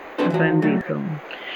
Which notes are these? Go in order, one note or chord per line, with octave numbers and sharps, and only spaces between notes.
C4 D4 F#4 A4 B4 C5
E3 F3 F#4
F#3 A3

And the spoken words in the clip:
bendito.